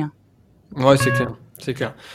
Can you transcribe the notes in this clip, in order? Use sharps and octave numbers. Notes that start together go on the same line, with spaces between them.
B2 C#5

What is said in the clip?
Hein. Ouais, c'est clair, c'est clair.